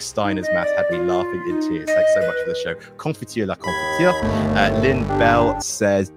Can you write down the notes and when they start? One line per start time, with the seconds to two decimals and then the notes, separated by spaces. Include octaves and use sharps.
0.24 D#4
0.42 D#5
0.62 D5
0.91 F4
1.49 D#4
1.87 D#5
2.21 B4
3.64 D#2 B5 G#6
4.22 G1 A3
5.09 D4 G4